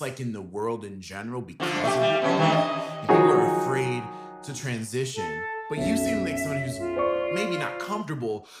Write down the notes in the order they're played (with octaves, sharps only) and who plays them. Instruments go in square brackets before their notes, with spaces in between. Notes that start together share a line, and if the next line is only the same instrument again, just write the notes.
[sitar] D3 F3 F4
A3 G4
G3
B2 C#4
D#3 E3 D4
D#5
[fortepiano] D#3 F3 F#3 D#4 F#4 G#4
[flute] A4
[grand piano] B1 F#2 [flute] E5
[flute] F4
[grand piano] C5 D5 C#6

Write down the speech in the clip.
like in the world in general because of the internet and Yeah. people are afraid to transition but Yeah. you seem like someone who's maybe not comfortable